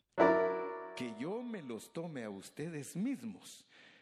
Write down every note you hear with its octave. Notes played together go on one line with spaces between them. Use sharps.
F#3 D4 E4 A#4 D5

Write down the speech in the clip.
Que yo me los tome a ustedes mismos